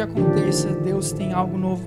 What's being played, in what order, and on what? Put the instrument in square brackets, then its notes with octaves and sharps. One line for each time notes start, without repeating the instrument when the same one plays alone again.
[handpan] D3 D#3 F3 D4 G4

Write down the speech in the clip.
aconteça, Deus tem algo novo